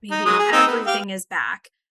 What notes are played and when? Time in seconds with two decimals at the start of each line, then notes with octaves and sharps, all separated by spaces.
0.11 D#4
0.25 F#3 G#3 D#6
0.39 G#4
0.53 C4 D#4 E6
0.67 B3
0.87 G4 F5 G5